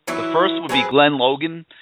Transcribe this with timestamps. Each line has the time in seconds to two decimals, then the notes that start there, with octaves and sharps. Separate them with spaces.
0.07 E3 F#3 E4 B4
0.69 F#3 C4 G#4 B4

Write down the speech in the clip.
the first would be Glenn Logan